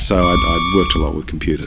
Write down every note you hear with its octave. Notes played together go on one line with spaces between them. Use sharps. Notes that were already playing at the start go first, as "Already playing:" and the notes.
C#6 D6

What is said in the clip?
So I'd, I'd, worked a lot with computers.